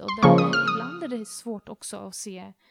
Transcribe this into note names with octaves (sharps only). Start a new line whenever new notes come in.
C6
C#3 F3 A#3 C#6
D#6
F6
D#6